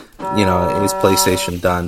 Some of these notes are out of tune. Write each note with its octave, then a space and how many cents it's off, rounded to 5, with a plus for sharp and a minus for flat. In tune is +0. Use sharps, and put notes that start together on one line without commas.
G3 -45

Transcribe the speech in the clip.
you know is PlayStation done?